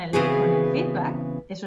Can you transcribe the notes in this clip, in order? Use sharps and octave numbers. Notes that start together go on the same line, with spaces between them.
C#3 E3 B3 C4 F#4 G#4